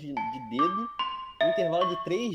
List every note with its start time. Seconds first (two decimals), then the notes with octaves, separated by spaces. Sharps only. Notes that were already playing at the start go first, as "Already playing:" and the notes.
0.17 A5
0.59 D6
0.99 C6
1.41 E5
1.81 C#6